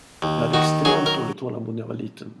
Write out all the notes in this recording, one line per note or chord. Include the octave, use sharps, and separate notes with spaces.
D#2
D#3 F#4
F#3 G#4
A#4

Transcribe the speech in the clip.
Jag hade extremt dåligt tålamod när jag var liten.